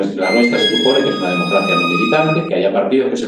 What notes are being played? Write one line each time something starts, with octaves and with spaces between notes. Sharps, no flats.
C7
G#6
D#6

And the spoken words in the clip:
la nuestra se supone que es una democracia no militante, que haya partidos que se